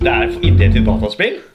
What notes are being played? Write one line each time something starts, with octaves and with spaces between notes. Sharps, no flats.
F4
F#1
A3
A3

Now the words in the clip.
Det er idé til dataspill.